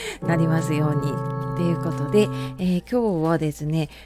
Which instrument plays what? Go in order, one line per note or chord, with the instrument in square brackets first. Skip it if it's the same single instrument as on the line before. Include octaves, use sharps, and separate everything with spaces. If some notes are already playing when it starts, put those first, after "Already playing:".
[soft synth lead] C3 [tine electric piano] D#3 E3 F#3 [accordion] A4 C#5